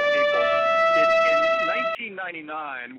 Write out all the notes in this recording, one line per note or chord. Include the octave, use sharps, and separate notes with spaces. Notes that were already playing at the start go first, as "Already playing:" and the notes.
Already playing: D5
E5